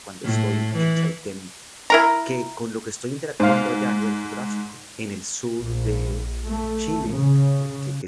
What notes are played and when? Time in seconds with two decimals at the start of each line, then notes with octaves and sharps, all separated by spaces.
0.25 A2
0.77 E3
1.90 E4 A#4 A#5
3.40 G#2 C5 F5
5.62 A#1
6.47 A3
7.12 C#3